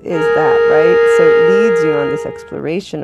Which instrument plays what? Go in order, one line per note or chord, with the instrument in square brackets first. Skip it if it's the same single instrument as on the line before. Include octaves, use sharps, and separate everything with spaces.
[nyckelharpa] G#4 A#4